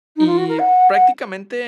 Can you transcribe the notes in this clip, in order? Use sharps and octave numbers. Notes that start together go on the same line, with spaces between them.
D#4
F4
F#4
A#4
F#5
F#5